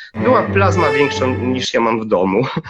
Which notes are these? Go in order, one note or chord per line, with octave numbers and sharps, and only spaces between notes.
A2
G2
A4
G2